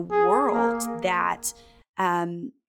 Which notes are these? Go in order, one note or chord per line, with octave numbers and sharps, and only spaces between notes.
G#4
A#3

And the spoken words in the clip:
world that um,